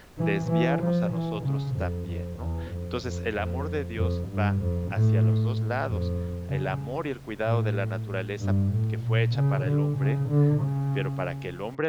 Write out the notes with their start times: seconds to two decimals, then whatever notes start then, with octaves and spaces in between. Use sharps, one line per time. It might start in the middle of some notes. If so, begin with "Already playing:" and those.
0.18 E3
0.49 E3
0.82 F3
1.12 E3
1.44 C#3
1.76 F2
2.08 F2
2.39 E2
2.71 F2
3.03 F2
3.34 F2
3.96 F2
4.29 G2
4.61 F2
4.92 A2
5.87 F2
6.49 C#3
7.45 A2
8.39 G2
8.72 A2
9.03 A#2
9.35 C#3
9.66 D3
9.97 C#3
10.29 D3
10.60 C#3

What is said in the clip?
desviarnos a nosotros también, ¿no? Entonces, el amor de Dios va hacia los dos lados, el amor y el cuidado de la naturaleza que fue hecha para el hombre, pero para que el hombre